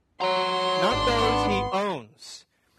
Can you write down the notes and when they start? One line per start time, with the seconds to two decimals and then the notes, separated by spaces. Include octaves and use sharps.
0.22 F#3 C#5 A#5 C6
0.92 G#1 D4 D5
1.21 B3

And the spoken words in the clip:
Not those he owns.